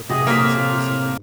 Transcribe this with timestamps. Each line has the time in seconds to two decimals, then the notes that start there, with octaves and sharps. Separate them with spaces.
0.10 C3 F#4 G#4 D#5
0.27 A2 F3 A#3 F6 B6